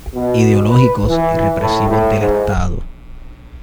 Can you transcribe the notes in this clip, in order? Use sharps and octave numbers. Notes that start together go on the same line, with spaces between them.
B2
B4
E3
A2
A2
G#2